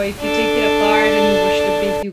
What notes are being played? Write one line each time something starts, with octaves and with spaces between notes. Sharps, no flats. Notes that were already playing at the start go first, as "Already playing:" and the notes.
D4 A4